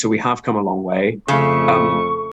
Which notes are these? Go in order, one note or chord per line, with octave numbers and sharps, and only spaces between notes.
F2 C#3 A3 C#6